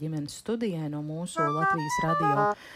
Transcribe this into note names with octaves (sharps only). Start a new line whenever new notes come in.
E4
D6
G4
A#5
B5
D5
G#4
G#3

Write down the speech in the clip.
ģimenes studijai no mūsu Latvijas radio